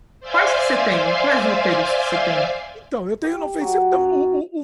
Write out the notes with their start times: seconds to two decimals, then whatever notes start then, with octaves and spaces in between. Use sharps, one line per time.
0.21 C5 D5 E5 F5 G#5 C6
3.24 G4
3.61 F#3
3.94 F#2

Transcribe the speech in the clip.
Quais que você tem? Quais roteiros que você tem? Então, eu tenho no Facebook. Então, o, o, o uhum.